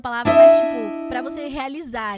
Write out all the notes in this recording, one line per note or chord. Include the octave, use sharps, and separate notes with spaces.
D4 E4 D#5 E5